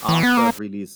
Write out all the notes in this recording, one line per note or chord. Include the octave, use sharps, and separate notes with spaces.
E3
B3
A#3